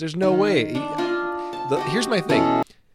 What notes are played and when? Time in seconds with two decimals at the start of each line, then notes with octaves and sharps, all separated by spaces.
0.23 D#3
0.75 D4
0.98 D4 F4 D#5
1.53 A5
1.77 F#4 G4 D#5
2.29 B2 E3 C#4 A4